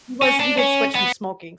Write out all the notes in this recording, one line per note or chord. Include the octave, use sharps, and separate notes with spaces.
C#4
D4
C#4
B3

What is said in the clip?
he was he did switch from smoking.